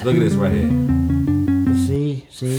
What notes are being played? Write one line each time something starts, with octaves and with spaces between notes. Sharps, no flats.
C#3 E3
C#3 G3
E2 G#3
A#3
C#3 B3
E2 C4
C#3 C#4
F#2 D4
F#2 C#4
F#2 C4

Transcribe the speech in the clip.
that. Look at this right here. See, see.